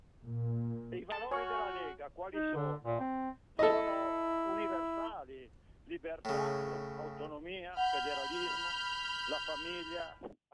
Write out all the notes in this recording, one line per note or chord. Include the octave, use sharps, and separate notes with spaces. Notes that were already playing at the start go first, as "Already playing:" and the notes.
A#2
A4 A5
F#4 C#5 G#5 C#6 F6
D#4
D3
A#2
C4
E4 A4 D#5
A2 C#3
F#5 B5 F6 G6